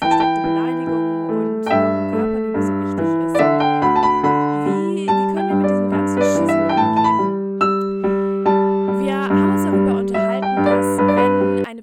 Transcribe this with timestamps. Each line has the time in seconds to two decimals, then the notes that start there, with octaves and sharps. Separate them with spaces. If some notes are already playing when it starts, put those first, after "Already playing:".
0.02 E3 G5
0.11 A5
0.20 G5
0.44 E3
0.87 E3
1.29 A3
1.66 G5
1.70 G2 E5
2.13 A3
2.54 G2
2.98 E3
3.35 D5
3.39 D3 E5
3.60 G5
3.81 D2 B5
3.96 A5
4.03 B5
4.23 D3 B5
4.66 G3
5.08 G3 A5
5.37 G5
5.50 G2
5.64 D5
5.92 G2
6.17 B4
6.21 D5
6.35 E3
6.49 E5
6.69 G5
6.77 A2 A5
6.96 A5
7.04 B5
7.18 G3
7.61 G3 E6
8.04 G3
8.45 G3 A5
8.88 G3
9.30 G2
9.72 G3
10.14 G3 E5
10.42 G5
10.57 G2
10.66 D5
10.71 B4
10.98 G2 B4
11.08 D5
11.17 B4
11.41 G3